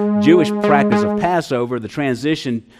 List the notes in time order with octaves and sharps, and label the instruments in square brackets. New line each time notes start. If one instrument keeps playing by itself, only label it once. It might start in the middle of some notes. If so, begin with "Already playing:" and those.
Already playing: [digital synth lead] G#3
G#3
G#3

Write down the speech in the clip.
Jewish practice of Passover, the transition